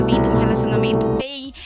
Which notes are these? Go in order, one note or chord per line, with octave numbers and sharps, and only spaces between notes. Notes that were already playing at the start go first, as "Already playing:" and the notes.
Already playing: C2 B2 A3
C2
B2 A3
C2
B2 A3
C2